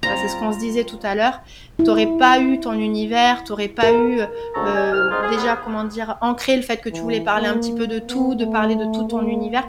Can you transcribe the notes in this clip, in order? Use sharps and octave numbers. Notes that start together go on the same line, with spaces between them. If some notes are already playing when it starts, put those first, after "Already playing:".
G3 C4 F4 A#5
E4
A#4
D2 C#3 A4 A#5 C#6
D5 D#5 G#5
C2 F6
G#3 C4 D#4 F4 F5
G#4
C2 B3
E3
A#3
B3
A3
A#3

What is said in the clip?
c'est ce qu'on se disait tout à l'heure. Tu n'aurais pas eu ton univers, tu n'aurais pas eu euh, déjà, comment dire, ancré le fait que tu voulais parler un petit peu de tout, de parler de tout ton univers.